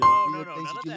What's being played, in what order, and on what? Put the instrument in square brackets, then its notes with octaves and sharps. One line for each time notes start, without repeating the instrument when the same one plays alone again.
[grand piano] C6